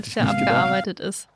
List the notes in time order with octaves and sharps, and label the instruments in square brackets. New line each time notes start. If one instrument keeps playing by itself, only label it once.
[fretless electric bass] G#1 [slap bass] C3 G#3 B3 [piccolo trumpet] F5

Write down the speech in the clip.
bis ich der nicht gedacht. abgearbeitet ist.